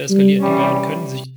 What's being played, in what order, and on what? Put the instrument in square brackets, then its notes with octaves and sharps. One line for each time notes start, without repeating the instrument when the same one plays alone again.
[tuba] G3
[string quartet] E3 G3 C#4